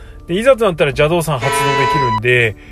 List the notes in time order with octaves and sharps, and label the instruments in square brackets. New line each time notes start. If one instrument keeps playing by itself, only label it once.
[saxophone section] C#3 A3 [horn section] B5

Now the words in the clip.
でいざとなったら邪道さん発動できるんで、